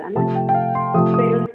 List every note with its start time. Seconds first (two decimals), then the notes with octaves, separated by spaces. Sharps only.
0.15 C3 F3 A3 A5
0.35 G5
0.49 G5
0.54 F5
0.75 C6
0.94 C3 F3 A3 D#6
1.14 D#6